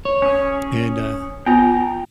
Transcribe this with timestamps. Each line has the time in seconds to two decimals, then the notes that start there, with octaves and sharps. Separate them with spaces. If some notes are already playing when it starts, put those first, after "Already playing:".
0.05 C#5
0.22 C#4 G#4
1.46 B3 F4 G5 A#5